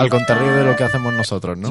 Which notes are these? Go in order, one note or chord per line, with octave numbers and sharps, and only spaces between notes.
E5
D3 A3 D5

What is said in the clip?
al contrario de lo que hacemos nosotros, ¿no?